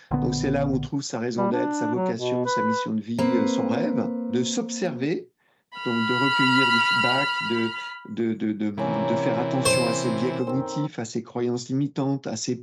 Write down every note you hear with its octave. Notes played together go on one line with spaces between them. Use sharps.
A#1 D3 B3
G3
D4
F#3
B2
B4
A#3 C4 B4
B5 F6
C3 E3 A#3 C#4
C5
D#3 C4